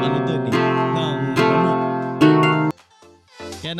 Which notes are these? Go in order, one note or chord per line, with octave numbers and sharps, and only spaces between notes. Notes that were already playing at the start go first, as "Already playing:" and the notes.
Already playing: C3 F#3 A#3
C3 F3 A3
C3 F3 A3 F4
D#3 A3 F#4
F5